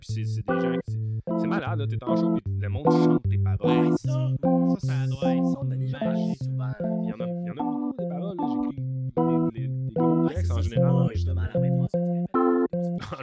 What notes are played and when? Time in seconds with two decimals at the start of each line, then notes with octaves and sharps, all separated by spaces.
0.09 A2
0.48 F3 C4 G4 B4
0.88 A2
1.27 F3 A3 E4
1.67 A2
2.07 F3 A3 E4
2.46 G2
2.85 E3 B3 D4 F4
3.25 G2
3.64 E3 B3 D4 F4
4.04 C3
4.43 F3 C4
4.83 C3
5.22 F3 C4
5.62 C3
6.01 F3 A3
6.41 C3
6.80 F3 A3
7.20 F3
7.59 B3 D4
7.99 F3
8.39 B3 D4
8.78 C3
9.17 E3 B3 E4
9.57 C3
9.96 E3 B3 E4
10.36 F2
10.75 C3 F3
11.15 F2
11.55 C3 F3
11.94 F3
12.34 C4 F4 A4
12.73 F3